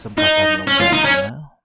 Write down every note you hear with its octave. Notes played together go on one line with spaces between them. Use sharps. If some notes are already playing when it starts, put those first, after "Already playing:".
D#4
C#4
F4
D#4
C#4